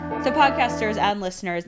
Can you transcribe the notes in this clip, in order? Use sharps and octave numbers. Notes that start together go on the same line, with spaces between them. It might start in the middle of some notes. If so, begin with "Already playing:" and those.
Already playing: E2 E3 D4
E2 E3 D4 A4
D5
E2 E3 D4 E5
E2 E3 D4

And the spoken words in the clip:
So podcasters and listeners.